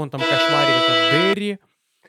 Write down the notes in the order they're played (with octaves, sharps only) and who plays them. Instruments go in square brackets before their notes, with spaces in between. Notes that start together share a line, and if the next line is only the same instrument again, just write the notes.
[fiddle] E4 B4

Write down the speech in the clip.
он там кошмарит этот Дерри.